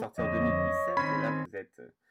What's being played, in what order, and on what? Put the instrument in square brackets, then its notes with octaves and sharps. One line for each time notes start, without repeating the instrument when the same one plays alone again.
[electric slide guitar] F2 D3 [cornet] C#5 [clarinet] D#5
[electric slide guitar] D#3 C4 C#4 [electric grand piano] B5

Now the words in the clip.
sorti en 2017, et là, vous êtes,